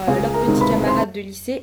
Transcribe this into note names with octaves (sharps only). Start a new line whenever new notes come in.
C#2 G#4 G#5
A#4 A#5
C3 D#3 G#3
B4 B5
C5 C6